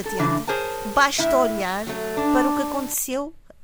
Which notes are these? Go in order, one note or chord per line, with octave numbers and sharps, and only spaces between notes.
A4
C#3 E3 D4
G#4 A#4 C5 C#5 G#5 A5
A2 E4 E5
F#3 A3
D4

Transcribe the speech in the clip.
atenta, basta olhar para o que aconteceu